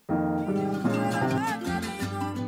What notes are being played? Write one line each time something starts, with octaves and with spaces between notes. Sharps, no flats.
F2 D#3 A#3 D#4
G#2 D#3 G3
A#2 G#3 C#4
C3 D#3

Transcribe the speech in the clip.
Si yo fuera pajarito,